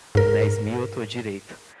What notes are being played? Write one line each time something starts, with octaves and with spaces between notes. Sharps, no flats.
G#2 A#4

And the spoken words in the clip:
dez mil à tua direita.